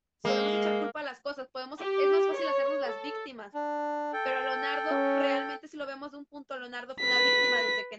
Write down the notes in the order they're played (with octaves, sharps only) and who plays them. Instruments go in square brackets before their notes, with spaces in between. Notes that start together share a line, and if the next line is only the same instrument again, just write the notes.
[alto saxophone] G#3 [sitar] A#3
[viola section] G4
C#5
A4
[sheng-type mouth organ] D4
A4 G5
[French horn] C#4
[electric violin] B4 B6